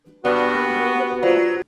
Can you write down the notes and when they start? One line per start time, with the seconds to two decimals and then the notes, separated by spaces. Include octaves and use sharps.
0.25 G2 B3 F#4 D5
1.23 F#3 F4 C5 D5